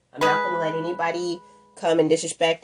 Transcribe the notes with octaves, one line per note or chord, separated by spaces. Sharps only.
G#3 B4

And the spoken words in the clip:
I'm not going to let anybody come and disrespect.